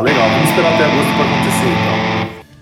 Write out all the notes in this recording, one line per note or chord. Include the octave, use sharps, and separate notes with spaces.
F2 A2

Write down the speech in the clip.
legal. Vamos esperar até agosto pra acontecer, então.